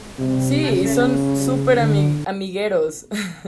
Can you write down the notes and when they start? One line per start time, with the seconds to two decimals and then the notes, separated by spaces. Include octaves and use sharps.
0.19 C3
0.68 C#3
1.78 D3